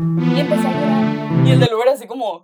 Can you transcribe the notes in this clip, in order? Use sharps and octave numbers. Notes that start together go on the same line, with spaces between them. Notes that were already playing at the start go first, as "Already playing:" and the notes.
Already playing: E3
F3 B3
F3 A3
D3
D3
C3 E3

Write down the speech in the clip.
Y empecé a llorar. Y el del Uber así como...